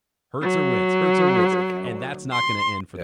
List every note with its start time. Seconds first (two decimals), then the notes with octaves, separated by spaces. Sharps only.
0.42 F#3
2.32 C6